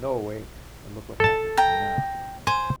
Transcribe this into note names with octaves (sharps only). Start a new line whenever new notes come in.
A4 A5
G5 A#5
C5 G#5